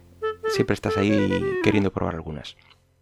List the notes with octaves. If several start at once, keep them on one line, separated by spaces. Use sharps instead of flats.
A4
A4
G4
A4
C#5
B4
B4
G4
F#4
E4
D4